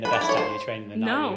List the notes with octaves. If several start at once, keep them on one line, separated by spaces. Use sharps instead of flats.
B4
D5
E4
C#5
C5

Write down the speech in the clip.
the best out of your training than No,